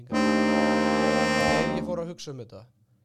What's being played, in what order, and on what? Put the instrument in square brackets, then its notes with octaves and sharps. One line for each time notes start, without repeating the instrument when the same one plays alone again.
[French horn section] D#2 [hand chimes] A3 D4 [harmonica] C4